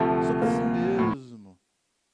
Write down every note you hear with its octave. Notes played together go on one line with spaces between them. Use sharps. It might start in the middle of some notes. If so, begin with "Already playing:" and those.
Already playing: D2 C3 F3 A3
A#3
A2